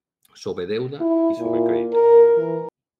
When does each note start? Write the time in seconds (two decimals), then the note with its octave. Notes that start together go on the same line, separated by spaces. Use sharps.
1.01 E4
1.39 A#2
1.93 A#4
2.37 E3